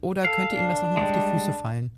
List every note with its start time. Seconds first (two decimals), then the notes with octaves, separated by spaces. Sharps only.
0.25 A4 F5
0.54 D4
0.97 G3 G#3